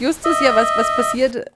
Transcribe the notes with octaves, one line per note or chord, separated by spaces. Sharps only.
D#5 E5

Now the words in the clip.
Justus ja, was, was passiert